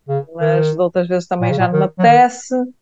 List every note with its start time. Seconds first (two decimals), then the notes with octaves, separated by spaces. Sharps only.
0.09 C#3
0.41 D#3
1.41 A#2
1.50 C#3
1.59 A#2
1.73 D#3
1.99 F#3
2.06 D#3